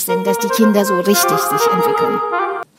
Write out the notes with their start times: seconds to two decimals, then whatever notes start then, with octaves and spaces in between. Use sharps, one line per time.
0.09 A#4
0.26 A#4
0.38 A#4
0.50 C5
0.63 C5
0.85 C5
1.13 F4
1.23 G4
1.33 G#4
1.50 G#4
1.60 A#4
1.68 G#4
1.78 A#4
1.87 G#4
1.96 A#4
2.05 G#4
2.32 F4
2.39 G4